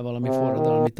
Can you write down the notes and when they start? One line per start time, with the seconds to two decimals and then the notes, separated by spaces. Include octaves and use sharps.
0.23 C3
0.55 D#3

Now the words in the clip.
valami forradalmit,